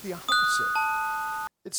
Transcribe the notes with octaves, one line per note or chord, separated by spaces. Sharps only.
D#6 F#6
A5